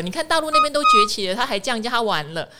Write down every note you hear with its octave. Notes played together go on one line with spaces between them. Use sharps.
D#6
D#6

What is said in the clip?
你看大陆那边都崛起了，他还降价，他完了？